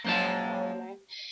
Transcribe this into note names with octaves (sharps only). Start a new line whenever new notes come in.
F#2 G#3 A#3 F4 C5 A5